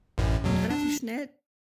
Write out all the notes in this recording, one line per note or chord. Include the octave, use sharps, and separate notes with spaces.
A1 F#2 A2
E2 B2 F#3
D4